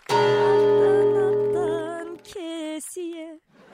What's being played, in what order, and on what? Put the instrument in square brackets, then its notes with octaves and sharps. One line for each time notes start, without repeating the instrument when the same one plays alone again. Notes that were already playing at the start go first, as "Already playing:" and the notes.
[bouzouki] B2 G#3 D4 A#5